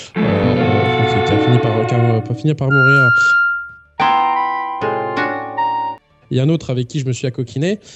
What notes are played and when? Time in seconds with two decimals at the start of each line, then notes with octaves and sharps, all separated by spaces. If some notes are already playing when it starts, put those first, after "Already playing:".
0.16 D#2 C#3 F3 G#3 A3 A4
0.44 B2
0.57 F4 F#4
1.31 C#4 D#4 D5
2.71 F6
4.00 B3 E4 F4 G5 A#5 C6
4.36 B5
4.81 A2 C3 G#3 F4
5.16 C#4 D4 F#4
5.58 A#5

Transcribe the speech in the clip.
euh, qui, a fini par, pas fini par mourir. Il y a un autre avec qui je me suis accoquiné.